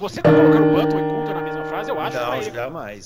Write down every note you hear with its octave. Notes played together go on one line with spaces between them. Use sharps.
D#3 D4